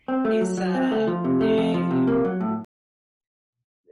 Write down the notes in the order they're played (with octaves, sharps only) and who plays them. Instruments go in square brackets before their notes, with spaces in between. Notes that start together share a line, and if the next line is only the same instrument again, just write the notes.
[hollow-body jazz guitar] C4
A3
F#3
F#3
C4
A3
F3
C3
A3
F2
F3
C3
A#3
F#3
A2